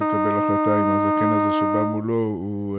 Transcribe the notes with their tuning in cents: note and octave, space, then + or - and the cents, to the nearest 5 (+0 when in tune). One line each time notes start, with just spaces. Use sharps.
D#4 -15